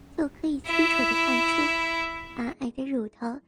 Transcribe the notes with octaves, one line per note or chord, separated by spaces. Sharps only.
E4 E5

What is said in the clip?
就可以清楚的看出，阿爱的乳头